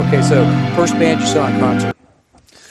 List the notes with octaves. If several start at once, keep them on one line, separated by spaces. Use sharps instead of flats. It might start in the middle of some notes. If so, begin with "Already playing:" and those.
Already playing: C3 F3 B3 D4 E5 F5
A2 G3 B3 D4 F5
G5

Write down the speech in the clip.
Okay, so first band you saw in concert.